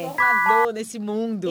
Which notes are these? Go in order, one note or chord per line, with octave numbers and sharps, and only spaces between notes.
B5 D6 F#6 G#6 B6
A5 D6